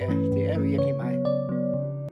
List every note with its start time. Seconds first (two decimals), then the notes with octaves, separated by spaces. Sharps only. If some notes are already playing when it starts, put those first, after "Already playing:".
Already playing: G2 B4
0.08 E3 A3 C#4
0.31 G2
0.55 E3 A3 C#4
0.78 C#3 C#5
1.02 F#3 B3
1.25 C#3 D5
1.49 F#3 B3
1.74 C#3